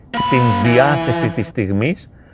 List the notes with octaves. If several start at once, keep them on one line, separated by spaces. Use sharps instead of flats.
A#3 B5
E3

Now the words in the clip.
στην διάθεση της στιγμής,